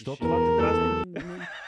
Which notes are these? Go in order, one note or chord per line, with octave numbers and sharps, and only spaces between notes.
E2 A#4
E2 A4